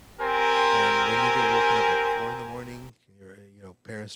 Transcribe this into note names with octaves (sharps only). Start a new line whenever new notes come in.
C4 G4 A#4 G#5